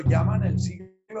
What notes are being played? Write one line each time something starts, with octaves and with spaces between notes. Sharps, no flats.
F#2 B2 F3 F#3